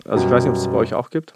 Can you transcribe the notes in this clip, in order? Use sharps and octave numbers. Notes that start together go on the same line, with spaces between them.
F#2 B2 G3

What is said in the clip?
Also ich weiß nicht, ob es bei euch auch gibt.